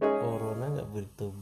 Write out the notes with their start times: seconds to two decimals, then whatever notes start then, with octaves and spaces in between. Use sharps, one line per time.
0.01 G#3 C#4 D#4 G#4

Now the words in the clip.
Corona nggak begitu